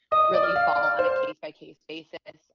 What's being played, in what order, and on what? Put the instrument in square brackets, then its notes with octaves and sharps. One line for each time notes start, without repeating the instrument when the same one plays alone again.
[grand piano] D#5 [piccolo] D#6
[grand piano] D5
[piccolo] F6
[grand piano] F5
D5
C5